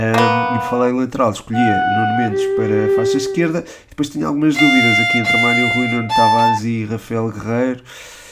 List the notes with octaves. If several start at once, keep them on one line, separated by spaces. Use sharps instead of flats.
A#3 B3
F#5
G4
F5
F5
A5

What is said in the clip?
E falei lateral, escolhia Nuno Mendes para a faixa esquerda, depois tinha algumas dúvidas aqui entre Mário Rui, Nuno Tavares e Rafael Guerreiro.